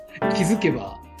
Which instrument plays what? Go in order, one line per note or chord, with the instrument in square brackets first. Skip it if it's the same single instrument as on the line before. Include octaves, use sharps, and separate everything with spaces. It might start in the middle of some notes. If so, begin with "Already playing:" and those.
[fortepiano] G3 A3